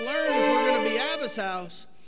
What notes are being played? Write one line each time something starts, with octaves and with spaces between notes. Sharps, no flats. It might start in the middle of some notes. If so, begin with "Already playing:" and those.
Already playing: D5
D4 A4 C5
D5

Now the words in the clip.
learn if we're going to be Abba's house